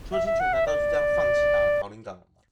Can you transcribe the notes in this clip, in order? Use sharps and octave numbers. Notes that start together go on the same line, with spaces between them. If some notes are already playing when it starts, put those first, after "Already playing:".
E5
E5
F#5
E5
D5